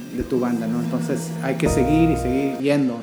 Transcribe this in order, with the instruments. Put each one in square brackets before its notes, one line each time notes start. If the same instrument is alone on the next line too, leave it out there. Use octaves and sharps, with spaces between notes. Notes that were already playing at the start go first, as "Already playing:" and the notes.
[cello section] E3 A#3 [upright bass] E4
[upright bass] B1 F#2 [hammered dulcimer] F4 A#4 D#5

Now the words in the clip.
de tu banda, ¿no? Entonces hay que seguir y seguir yendo.